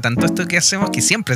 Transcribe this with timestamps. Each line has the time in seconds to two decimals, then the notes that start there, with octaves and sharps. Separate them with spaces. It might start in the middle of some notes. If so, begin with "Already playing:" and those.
0.17 G#2 F3 A3 C#4 E4
0.82 F#3 A#3 D#4